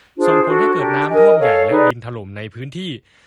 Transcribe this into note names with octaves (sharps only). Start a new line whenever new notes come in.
D4 F4 G#4 C5
D4 F#4 A4
D4 G4 A#4
A#4 D#5 G#5
A4 C#5 F5
D#4 G#4 B4 D5